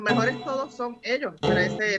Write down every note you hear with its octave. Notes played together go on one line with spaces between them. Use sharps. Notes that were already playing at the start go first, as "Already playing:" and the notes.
A3 B3 B4 F#5
D3 E3 F3 G#3